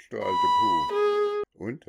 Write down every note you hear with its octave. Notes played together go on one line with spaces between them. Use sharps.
B5
G#4